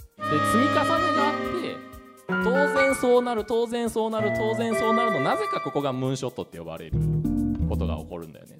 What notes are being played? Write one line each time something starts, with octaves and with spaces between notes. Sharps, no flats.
G#2 C#4 D5 D#5
A#3 C4 G4
F#3 B5 F6
A4 F#6
D6 F#6 C#7
A#2 E5
G4 E5 D6
C2 A#2 D#3
F1 A#3 D4
D#2 E3